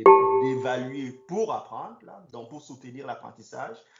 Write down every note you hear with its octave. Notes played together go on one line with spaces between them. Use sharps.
G4 A5